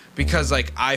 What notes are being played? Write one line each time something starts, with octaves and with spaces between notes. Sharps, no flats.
D2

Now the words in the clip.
because like I